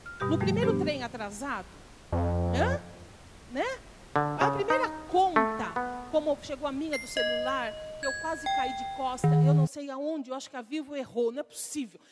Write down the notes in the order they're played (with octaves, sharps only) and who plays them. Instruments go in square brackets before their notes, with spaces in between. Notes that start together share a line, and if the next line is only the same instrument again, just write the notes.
[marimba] F6
G2 B2 G3 G4 G6
D#3 F3 G3 A3
B3 D4 G4 C5
[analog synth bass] F2
[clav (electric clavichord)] D3
C#3
D#4
A3
B3
[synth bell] C7
D#5
G#6
G5
D#3